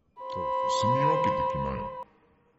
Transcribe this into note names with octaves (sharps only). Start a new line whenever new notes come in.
C5 B5